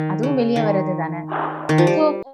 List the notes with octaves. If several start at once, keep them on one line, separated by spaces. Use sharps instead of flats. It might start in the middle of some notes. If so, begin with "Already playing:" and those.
Already playing: D#3
C#3
D#3
D#3
F3
G3